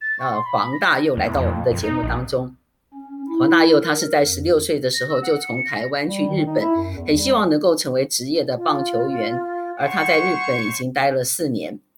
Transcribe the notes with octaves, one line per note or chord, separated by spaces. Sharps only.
A6
C#6
C6
B5
A#6
E2
F2
F2
D#4
A#1
C#4
E4
A#4
F2
A#6
E6
F#5
C#7
C#7
A#6
G3
D#3
D#4
E4
F#2
E2
G3
F4
C5 C#5 F#5 C#6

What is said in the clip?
呃黄大佑来到我们的节目当中。黄大佑他是在十六岁的时候就从台湾去日本，很希望能够成为职业的棒球员，而他在日本已经待了四年。